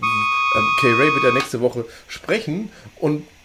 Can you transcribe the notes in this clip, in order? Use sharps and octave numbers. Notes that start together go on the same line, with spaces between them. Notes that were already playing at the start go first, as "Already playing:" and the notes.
C#6 D#6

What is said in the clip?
Ähm, Kay Ray wird ja nächste Woche sprechen und